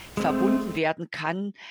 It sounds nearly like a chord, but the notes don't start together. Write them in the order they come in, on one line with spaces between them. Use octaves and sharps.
G#3 C4 A3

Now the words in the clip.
verbunden werden kann